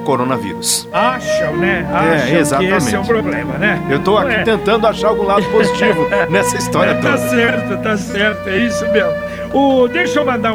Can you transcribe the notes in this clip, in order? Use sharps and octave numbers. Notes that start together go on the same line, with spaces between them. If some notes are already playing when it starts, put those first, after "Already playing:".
Already playing: A#2 F3 A#3 A#4
D#2 D3 F#3 A#3 D#5
D#5
F4
D4
D4
F#2 D#3 G#3 B3
D4
F4
D2 D3 F#3 A#3 G#4
A#4
B4
A#2 F3 B3 B4
D#5
D#5
F#2 F3 A#3 D5
G#2 D#3 A#3 B4